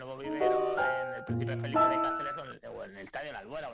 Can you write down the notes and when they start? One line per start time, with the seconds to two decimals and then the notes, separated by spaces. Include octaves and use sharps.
0.24 D#4
0.40 F#4 G4 B4 D#5
0.77 C5 G5 G#5 F6
1.29 A#2
1.74 E4 D#5 E5 A5 E6
2.05 F#6